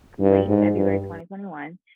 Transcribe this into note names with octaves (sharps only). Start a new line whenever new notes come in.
G2
G#2
G2